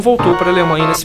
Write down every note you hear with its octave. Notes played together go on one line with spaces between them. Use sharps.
A#2 D3 G#3 C4 D#4 A4
A#4 C#5 F#5
F4 A4 C5 C#5 D#5 E5